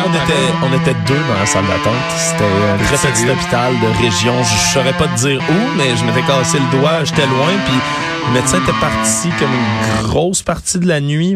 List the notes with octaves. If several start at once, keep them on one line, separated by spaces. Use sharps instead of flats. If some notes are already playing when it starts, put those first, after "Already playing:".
Already playing: E3
E3
D3
D3
E3
F3
E3
A#2
C3
D3
E3
D3
C3
A2
A2
A2
A#2
A2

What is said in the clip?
On était, on était deux dans la salle d'attente. C'était un très petit hôpital de région. Je, saurais pas te dire où, mais je m'étais cassé le doigt. J'étais loin. Puis le médecin était parti comme une grosse partie de la nuit.